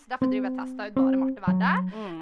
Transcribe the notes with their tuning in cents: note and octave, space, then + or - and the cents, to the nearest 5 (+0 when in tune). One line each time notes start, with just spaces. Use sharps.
C4 -25
C4 +20
F#3 -10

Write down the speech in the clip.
Så derfor driver jeg og tester ut bare Marte Vedde. Mm.